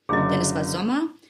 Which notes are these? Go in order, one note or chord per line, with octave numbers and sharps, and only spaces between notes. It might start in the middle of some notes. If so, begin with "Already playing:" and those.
F#1 D3 F#3 G#4 D#5